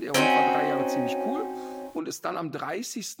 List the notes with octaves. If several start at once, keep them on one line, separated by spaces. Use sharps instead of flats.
C4 C#4 D#4 F#4